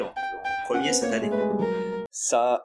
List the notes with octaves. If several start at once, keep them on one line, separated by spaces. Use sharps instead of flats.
G5
G5
C#4 F#5
C4
B3
A#3 C#5
A3
G#3
A3 B4
G#3
G3
F#3 A#4